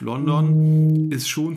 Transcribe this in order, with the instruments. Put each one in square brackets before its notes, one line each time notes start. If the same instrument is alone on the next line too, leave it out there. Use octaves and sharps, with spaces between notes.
[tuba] D#3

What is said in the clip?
London ist schon